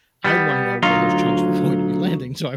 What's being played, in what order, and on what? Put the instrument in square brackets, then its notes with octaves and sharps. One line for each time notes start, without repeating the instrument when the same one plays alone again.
[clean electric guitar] G3 B3
[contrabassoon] D2 [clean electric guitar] F#3 D#4 F4